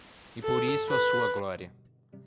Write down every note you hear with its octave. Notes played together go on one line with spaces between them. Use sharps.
A4
B4